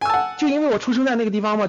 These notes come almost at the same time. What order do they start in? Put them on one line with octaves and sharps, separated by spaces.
G#5 E6 A5 F#5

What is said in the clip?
就因为我出生在那个地方吗？